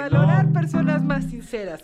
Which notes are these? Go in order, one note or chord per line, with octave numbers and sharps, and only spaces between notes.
C3 D#3 G3
E3 G3 C4